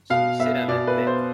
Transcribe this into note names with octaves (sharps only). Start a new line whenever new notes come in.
B2 F5
B3 E5
B2 D5
B4
B3
C5